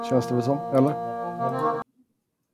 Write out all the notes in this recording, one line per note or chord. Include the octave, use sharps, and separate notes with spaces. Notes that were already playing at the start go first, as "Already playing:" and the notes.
Already playing: A#3
F3
A2
F3
A#2
F3
A#2
F3
C3 A#3
C4
D#3
A#3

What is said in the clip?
Känns det väl som, eller?